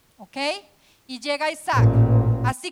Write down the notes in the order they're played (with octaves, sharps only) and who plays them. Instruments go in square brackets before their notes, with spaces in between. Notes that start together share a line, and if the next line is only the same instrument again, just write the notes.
[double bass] A1 A#2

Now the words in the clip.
¿ok? Y llega Isaac. Así